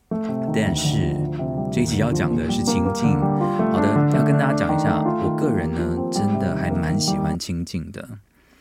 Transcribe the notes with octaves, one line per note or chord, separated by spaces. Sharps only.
A3
C3
D#3
D2
D3
F3
D2
C3
G3
D#2
D3
F3
A#2
G3
A#3
A#3
D3
G3
F4
A3
D4
D3
A3
D4
D4
D#3
A3
F4
D#3
A#3
G4
F3
C4
G3
C3
D#3
A#3
D#3
G3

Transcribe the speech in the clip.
但是。这一集要讲的是清静，好的，要跟大家讲一下，我个人呢，真的还蛮喜欢清静的。